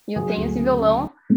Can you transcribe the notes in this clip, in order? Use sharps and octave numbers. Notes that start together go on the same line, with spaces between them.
F#3 G#4
D2
C#3
C#3